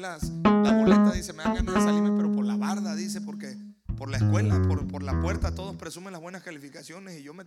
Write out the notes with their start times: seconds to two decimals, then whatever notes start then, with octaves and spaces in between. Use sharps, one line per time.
0.22 E3
0.45 G#3
0.68 A3
0.86 F#3
0.91 G#3
1.15 G#3
1.45 A3
1.59 A3
1.67 F#3
1.75 G#3
3.89 A2
4.14 A2
4.21 G#2
4.51 F#2
4.81 F#2
5.11 E2
5.42 E2